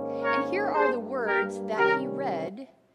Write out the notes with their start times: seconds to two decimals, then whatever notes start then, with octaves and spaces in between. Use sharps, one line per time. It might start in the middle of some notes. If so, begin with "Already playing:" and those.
Already playing: G#2 D#3 A#3 C#4
0.22 A#4 C#5
0.73 G2 G3 A#3 G#4 C5
1.24 G4 A#4
1.75 C3 D#3 G3 C#4 G4 A#4